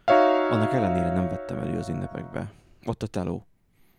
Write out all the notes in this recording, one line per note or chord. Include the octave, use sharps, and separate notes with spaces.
D#4 F#4 C#5 E5 F5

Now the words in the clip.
Annak ellenére nem vettem elő az ünnepekbe. Ott a teló